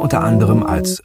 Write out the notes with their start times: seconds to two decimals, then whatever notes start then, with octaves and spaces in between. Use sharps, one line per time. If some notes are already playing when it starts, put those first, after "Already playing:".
Already playing: E4
0.13 E3
0.32 F#3
0.51 D#4
0.70 F#3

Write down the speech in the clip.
unter anderem als